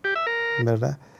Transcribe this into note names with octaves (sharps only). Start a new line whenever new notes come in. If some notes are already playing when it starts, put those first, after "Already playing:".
G4
E5
A#4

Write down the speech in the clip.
¿Verdad?